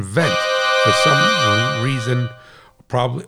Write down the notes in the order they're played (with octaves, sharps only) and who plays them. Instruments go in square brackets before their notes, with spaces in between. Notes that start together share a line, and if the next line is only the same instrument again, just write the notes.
[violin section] C5 D#5 G5 D6 F#6